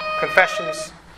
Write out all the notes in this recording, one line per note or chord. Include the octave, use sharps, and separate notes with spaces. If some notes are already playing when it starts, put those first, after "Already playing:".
D#5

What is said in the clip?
confessions,